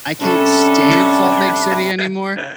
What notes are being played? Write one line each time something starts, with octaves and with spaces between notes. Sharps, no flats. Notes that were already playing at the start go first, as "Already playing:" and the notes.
C3 G3 C#4 D4 A4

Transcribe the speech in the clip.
I can't stand Salt Lake City anymore.